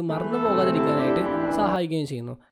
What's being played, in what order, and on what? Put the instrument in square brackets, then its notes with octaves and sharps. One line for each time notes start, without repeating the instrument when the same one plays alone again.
[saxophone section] E3 [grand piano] A3
[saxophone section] A4
[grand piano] C4
[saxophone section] C3 [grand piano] A3
[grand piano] C4
[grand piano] E4 [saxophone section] A4
[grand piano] D4
[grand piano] E4 [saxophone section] G4
[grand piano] D4
[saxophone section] E3
[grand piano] E4
[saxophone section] E3 [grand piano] D4